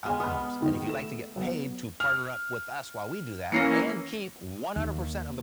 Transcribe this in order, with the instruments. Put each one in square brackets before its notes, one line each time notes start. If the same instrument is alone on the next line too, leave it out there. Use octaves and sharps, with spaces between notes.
[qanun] G#3 B3 [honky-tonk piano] G#5 F6
[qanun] B3 [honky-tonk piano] B5 D#6
[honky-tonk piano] E2 D#3
A3 E7
F#3 B3
[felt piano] F6
[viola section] E3 A#3 C#4 [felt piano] A#6 C7 C#7
[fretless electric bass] D#2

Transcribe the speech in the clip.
outcomes. And if you'd like to get paid to partner up with us while we do that and keep 100% of the